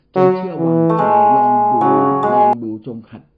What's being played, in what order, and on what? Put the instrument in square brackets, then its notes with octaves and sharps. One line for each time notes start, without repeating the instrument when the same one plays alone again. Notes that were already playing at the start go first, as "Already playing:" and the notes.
[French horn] F#3
E3
[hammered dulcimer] A3
G#3
[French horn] C#3 [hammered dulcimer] F#3
[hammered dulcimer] G#3